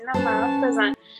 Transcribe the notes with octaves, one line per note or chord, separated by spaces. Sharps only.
C#4 B4 C5 A5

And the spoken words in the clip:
این فنارت بزن.